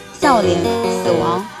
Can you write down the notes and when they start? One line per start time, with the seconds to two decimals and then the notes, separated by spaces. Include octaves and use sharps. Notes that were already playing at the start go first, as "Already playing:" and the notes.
0.22 F3 F#4
0.43 F#2
0.64 A#3
0.84 F#3
1.05 A#2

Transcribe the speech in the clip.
笑脸、死亡、